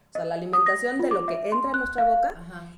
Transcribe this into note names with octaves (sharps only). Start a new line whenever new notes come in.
D#5
D#6
A#6
F4
D6
E5
C6
F#6
F5